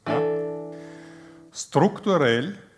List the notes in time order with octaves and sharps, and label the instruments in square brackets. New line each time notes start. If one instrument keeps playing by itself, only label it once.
[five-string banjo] E3 D4 A4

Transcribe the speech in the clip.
Ja? Strukturell